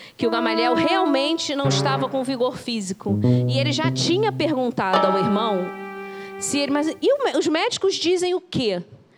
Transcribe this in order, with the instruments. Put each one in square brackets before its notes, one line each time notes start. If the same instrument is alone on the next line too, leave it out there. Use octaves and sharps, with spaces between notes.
[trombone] E4
[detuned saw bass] C#3 [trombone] G3
[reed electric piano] G#2
B2
C3
[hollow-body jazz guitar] G3 [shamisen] D#4 D5 [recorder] G4 [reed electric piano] G#5 E6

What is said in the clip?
que o Gamaliel realmente não estava com vigor físico. E ele já tinha perguntado ao irmão se ele. Mas e os médicos dizem o quê?